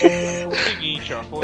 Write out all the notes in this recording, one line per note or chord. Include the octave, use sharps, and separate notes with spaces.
F3 C5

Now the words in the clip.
o seguinte, ó.